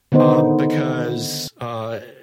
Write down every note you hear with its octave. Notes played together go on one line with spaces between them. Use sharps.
D3 D#3 B3 D#4 C5